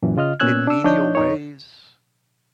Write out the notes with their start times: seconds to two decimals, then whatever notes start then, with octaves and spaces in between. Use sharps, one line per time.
0.03 F#2 A#2 E3
0.17 C#3 F4 D#5 F6
0.40 A#2 B3 C#4 E6 F#6 G#6
0.67 D4 E6
0.84 F3 D4 D#4 C#5 D#5 G6
1.15 F2 D#4 C#5